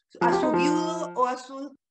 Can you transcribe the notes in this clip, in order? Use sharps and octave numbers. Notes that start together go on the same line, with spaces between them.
F3
G4
D#4
F3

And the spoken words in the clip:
a su viudo o a su,